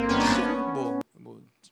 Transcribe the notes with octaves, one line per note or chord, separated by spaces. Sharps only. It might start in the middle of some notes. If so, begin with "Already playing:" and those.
Already playing: G1 A#3 C4
G2 D#3 B3 C#4
C4 D4
B3 C#4